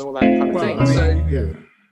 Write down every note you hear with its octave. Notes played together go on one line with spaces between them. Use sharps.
A3 C4 D#4 F4
C3 C#4
D#2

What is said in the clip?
all that kind of well, thing. I mean, so, yeah.